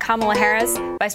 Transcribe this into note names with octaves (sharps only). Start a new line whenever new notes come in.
A#3
B4
A#2
F2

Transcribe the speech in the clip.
Kamala Harris, Vice